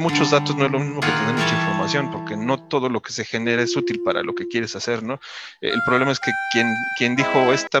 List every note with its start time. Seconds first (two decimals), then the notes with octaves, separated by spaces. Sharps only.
0.09 D3 G3
1.02 A#2 D#3 A#3 F4 G#4 F#5
1.37 E3 G3 G4 A4 C#5 A5
3.42 F4
5.70 F5
6.22 G5
7.18 G#3 C4 E4